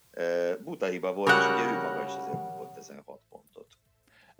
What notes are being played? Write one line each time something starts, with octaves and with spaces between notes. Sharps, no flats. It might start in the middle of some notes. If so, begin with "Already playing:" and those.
C#3 G3 F#4 G4 A#4 C#5 F#5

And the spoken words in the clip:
Buta hiba volt, és ugye ő maga is azért bukott ezen hat pontot.